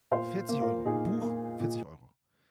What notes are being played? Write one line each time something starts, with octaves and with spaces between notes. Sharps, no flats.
A#2 C5 F5
A#3
F4 A#4
A#2 D#4 G#4
A#3
A#2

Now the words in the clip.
40 Euro. Buch, 40 Euro.